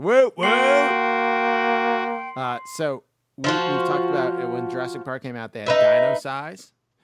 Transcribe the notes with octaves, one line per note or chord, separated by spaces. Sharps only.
A#3 F#4 G5 C6 C7 F#7
F3 F4 F#4
D#4 B4 E5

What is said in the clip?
Woo woo. Uh, so we we've talked about uh, when Jurassic Park came out, they had Dino size.